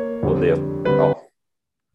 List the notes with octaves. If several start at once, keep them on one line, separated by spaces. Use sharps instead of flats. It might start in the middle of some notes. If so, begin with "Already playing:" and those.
Already playing: A#3 C#5
F2 D3 G3 C4
D3 G3 C4 B4